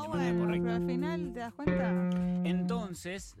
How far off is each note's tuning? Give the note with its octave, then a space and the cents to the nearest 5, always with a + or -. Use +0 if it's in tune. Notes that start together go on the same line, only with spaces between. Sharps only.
F3 +0
F3 +45